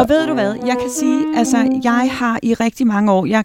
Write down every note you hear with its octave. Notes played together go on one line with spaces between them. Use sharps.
C3
B3
D#4
C4
C4